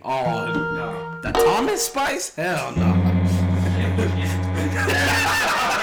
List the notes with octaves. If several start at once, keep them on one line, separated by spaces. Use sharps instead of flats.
E3 A#4 F6
F#4 A#4 D5
F#2 F3